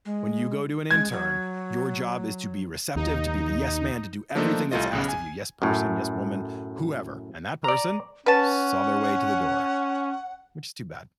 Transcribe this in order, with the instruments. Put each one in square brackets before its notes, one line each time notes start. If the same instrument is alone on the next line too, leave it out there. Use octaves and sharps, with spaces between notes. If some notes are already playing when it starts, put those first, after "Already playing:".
[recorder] G#3
[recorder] G#3 [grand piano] G#6
[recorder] F#3
[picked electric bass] D#2 [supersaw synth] D#4
[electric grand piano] F3 A3 A#3 D4 D#4 A4
C2 A3 F4 D#5
B1 C#3
G#5
[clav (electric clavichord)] F#2 A2
D5 A#5
[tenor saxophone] C#4 [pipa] B4 A5 [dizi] F#5